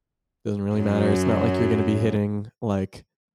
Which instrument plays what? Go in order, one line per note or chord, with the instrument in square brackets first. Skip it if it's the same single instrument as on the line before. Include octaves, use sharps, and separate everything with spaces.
[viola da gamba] F#2 F#3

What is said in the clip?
doesn't really matter. It's not like you're gonna be hitting like